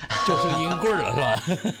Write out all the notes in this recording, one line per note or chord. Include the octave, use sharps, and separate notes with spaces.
C#6
B4 C#5 F5
G#5 D#6
A5
E5 A#5 A6